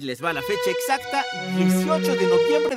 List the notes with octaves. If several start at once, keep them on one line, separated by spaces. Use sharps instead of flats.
B4
F#5
F#3
A#4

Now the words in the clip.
les va la fecha exacta, 18 de noviembre